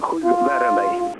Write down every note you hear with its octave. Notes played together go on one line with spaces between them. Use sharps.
F4